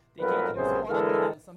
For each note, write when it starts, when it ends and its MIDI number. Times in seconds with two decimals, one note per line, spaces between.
0.19 0.49 35
0.19 0.49 41
0.19 0.49 54
0.19 0.49 70
0.19 0.49 71
0.56 0.80 37
0.56 0.80 42
0.56 0.80 48
0.56 0.80 59
0.56 0.80 68
0.56 0.80 72
0.88 1.26 50
0.88 1.26 52
0.88 1.26 56
0.88 1.26 69
0.88 1.26 70